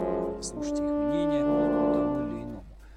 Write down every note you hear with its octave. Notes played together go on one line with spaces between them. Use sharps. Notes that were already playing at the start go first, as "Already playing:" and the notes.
Already playing: F#2 F3 G#3
D4
D2 D3 F3 A#3